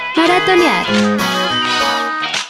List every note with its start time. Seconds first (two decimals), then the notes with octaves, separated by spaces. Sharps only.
0.16 F#4
0.26 D#3 G#4
0.57 A#3 D#4
0.88 G#2 F4
1.04 D#4
1.18 F#3 B3 C#4 F#4 C#5
1.34 D#4
1.44 F4
1.49 B2 D#4
1.80 A#3 C#4